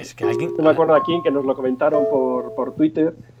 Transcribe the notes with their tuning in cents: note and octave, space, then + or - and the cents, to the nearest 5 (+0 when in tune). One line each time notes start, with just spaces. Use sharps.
F4 +0 G#4 -35
F5 +0 C6 +45
A4 -10 E5 +0